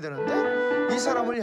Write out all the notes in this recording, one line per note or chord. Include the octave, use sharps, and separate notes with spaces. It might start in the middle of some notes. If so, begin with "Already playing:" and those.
A3 B4
D4
A3
B3
D4
B3
E4
F#4